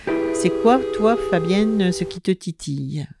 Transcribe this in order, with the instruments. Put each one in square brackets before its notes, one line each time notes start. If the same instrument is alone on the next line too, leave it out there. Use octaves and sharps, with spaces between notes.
[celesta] E4 E5 D7 [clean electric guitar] G4 B4 [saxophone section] G#4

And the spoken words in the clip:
C'est quoi, toi, Fabienne, ce qui te titille?